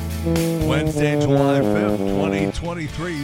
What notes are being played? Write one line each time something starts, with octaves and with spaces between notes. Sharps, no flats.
E3
D#3
D3
C#3
G#2
G2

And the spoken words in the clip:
Wednesday, July 5th, 2023.